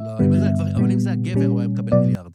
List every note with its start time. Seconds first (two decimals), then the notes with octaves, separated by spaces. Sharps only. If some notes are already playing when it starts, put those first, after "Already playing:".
Already playing: E5
0.19 G2 D3 G3 B3
0.77 A#2 G3 B3
1.34 A#2 G3 C#4
1.91 B2 F#3 B3 D5